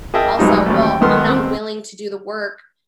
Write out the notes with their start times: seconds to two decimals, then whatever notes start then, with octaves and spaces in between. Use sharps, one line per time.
0.14 G#4 A#4 D#5 E5 G5 A5
0.39 B1 G#2 F#3 G3 D#4
0.66 A1 D#2 A3
0.83 G5
1.01 G#1 D#3 B3 A4 C6 F6
1.30 C4